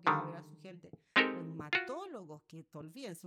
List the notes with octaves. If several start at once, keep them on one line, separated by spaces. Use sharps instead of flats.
D3 D#3 G3
G#3 C4 D#4 G4 A4 A#4
F4 F#4